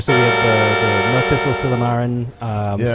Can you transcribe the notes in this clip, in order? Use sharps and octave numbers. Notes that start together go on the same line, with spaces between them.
F#3 G3 A3 A4 A#4 F5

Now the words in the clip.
So we have the the milk thistle, silymarin, um, Yeah.